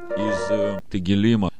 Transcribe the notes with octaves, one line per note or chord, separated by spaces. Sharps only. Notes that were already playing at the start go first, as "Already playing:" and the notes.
Already playing: F4
A#4 D5
B4
D5
A#4
D5
A#4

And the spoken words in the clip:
из э, Тегелима.